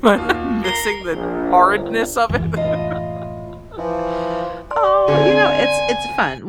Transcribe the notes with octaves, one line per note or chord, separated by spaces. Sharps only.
D#2 F4 F#4
A#4 C7 G7
A#1
G1
F#2 E3 G#3
A2 F4 D#5
E3 F3
D5 C6
D3 C4 G#5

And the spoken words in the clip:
I'm missing the hardness of it? Oh, you know, it's it's fun.